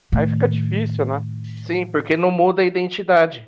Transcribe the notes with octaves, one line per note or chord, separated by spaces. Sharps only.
A2 D#3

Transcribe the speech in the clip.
Aí fica difícil, né? Sim, porque não muda a identidade.